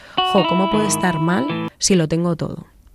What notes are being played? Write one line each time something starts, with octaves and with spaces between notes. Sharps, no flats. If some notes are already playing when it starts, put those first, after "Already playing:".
F#4
D#4
E4
G#2 D#3
A2 E3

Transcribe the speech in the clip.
jo, ¿cómo puede estar mal si lo tengo todo?